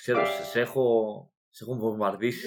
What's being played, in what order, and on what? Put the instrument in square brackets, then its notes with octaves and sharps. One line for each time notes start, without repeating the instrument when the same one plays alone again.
[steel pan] C#4 G4 D5 E5 F5 D6